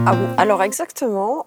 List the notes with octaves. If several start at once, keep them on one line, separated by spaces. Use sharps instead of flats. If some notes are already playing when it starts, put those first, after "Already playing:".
Already playing: A#2
C4
C4